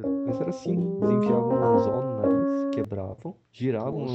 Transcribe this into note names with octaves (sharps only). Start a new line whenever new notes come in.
C#4
C4
F3
G3
G#3
A#3
C4
A#3
C4
C#4